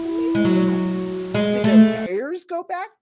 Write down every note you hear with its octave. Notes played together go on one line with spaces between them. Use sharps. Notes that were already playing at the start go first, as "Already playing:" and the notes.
Already playing: E4
G#3
F#3
G#3
A3